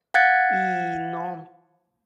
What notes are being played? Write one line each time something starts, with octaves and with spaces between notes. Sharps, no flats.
F5 F#5 F#6 G#6 A6 C#7